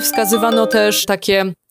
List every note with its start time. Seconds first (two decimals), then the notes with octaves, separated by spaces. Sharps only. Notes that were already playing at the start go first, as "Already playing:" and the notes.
Already playing: D4 G6
0.13 G5
0.33 D#4 D6
0.52 C5
0.72 G6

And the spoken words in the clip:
Wskazywano też takie